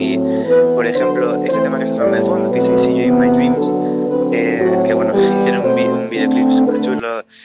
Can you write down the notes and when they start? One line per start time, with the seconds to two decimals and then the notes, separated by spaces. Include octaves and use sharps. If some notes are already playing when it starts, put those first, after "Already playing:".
Already playing: A2 F#3 A3 C4
0.44 E3 B3 B4
0.95 D3 F#3 B3 C5
1.48 E3 A3 C4 C5
1.99 A2 G3 B3 D5
2.51 B2 F#3 A3 C4 B4
3.04 C3 E3 B3
3.55 D3 F#3 B3 A4
4.07 D3 F#3 C4 B4
4.58 A2 F#3 C4 F#4
5.11 E3 G3 B3 G4
5.62 B2 A3 C4 C5
6.15 D3 A3 C4
6.66 D3 A3 B4